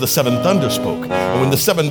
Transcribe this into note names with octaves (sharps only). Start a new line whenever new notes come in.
G2 B3 D#5
F#2 C#4